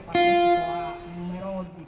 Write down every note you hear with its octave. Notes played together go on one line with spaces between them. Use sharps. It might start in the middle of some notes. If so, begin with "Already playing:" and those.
F4